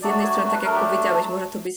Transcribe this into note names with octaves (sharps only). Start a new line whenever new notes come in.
F#3 A3 D4 F#4 D5
D5
C#5
G4
F#4
B4
F#3 A3 D4 A#4
G4